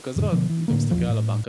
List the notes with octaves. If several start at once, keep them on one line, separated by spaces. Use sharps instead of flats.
F2 A2 D3
B2 D3 F3
E3
A2 D3 A#3
D#1 A#1 E2 F3
A2